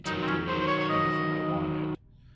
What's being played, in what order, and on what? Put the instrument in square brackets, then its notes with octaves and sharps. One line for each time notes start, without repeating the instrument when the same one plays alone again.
[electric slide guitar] D#3 F#3 [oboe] D#4
[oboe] C4
C#4
[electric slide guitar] D#3 F#3 [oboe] C5
[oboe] C5
C#5
C#5
D#5